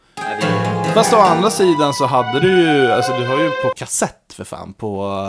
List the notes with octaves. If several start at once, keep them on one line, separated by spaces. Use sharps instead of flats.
G#4 G5
A2 E3 F3 C#5
G#3
E3 F3 G#4
G3 D5 F#5
A#3 G4
B5
F#5
C5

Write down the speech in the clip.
Ja, det är ju inte Fast å det. andra sidan så hade du ju, alltså du har ju på kassett för fan, på